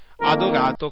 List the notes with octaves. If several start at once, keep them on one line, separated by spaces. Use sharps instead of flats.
F2 D#3 A#3 A#4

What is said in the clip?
adorato